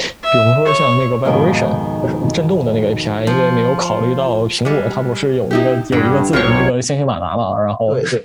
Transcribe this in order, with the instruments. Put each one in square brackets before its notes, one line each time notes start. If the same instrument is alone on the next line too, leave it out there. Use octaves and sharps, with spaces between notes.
[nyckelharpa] E5
C#5
[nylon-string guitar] F2 G#2 B2 D#3
F3
[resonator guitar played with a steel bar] G3 G#3
D#4 E4 G4
[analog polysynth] G2 [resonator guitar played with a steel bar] D3
[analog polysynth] B1 C#5 [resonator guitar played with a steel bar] F4 A#4 C5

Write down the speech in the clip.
比如说像那个 vibration，震动的那个 API，因为没有考虑到苹果它不是有一个有一个自己的那个线性马达嘛，然后